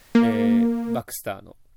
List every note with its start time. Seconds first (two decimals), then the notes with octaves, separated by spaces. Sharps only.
0.15 A#3